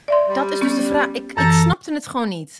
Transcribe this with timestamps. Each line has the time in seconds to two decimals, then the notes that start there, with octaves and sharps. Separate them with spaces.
0.08 D5 E5 C6
0.28 G3
0.61 B3 C#4 G4
1.37 F#2 E3 A4 A5 A#5